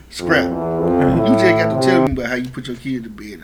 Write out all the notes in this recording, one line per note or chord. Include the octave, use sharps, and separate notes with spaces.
F2
E2
F2
A2
C3